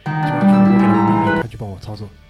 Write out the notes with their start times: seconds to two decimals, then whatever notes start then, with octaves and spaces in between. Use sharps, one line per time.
0.06 D#3
0.23 D4
0.41 G3
0.53 E6
0.65 E4
0.79 G#2
0.94 A#5
1.07 E3
1.27 B4